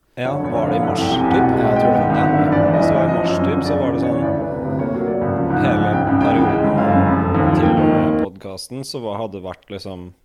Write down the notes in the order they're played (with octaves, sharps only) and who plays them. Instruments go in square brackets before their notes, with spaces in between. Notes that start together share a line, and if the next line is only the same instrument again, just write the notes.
[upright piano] D3 C#5
F1
C#5
D3
F5
F1
C2 F#5
C2
G5
C3
G#5
C2
F#5
B2 G5
G#3 F#5
G#3
G5
B3
G#1 F#5
G#1 F#5
D3
E5
G2
E2 D5
E2
D#5
E2 E5
E2
F3 D#5
F#2
F#2
D3
C#3 D5
C#3 D5
E3
C#5
E3
D2 D5
D2 B4
C3
B4
D2
A#3 C#5
F#3
A#3 D5
C#2
F3
G#2
A#1
G#2
C#3 G5
C#2
C#3 G5
E3 F#5
G#3 G5
G1
F#2 F5
F#2
F1
F1
D#2
F3
A#3 G5
D#3
D#2